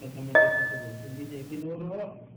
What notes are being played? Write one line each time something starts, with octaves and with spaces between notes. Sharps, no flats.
D#5